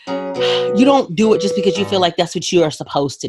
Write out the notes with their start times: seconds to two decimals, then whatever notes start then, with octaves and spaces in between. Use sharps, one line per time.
0.07 F#3 C#4 G#4 A#5
0.34 C3 F#3 B3
1.24 E3
1.75 G#2 D3